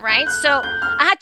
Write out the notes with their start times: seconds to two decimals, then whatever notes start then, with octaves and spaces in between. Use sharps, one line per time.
0.08 G6
0.27 F#6
0.45 F#6
0.63 G6
0.82 F6